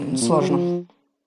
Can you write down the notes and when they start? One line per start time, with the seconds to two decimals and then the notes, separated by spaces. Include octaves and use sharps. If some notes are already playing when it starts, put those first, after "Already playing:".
0.12 C3
0.22 A#2
0.31 F3
0.40 F#3
0.50 F3